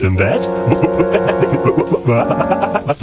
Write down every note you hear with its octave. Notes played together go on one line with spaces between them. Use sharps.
F#2 F3 F#3 C#4 F#4 A#4
F#2 G#3 A#3 C#4 D4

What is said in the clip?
im Bett? Was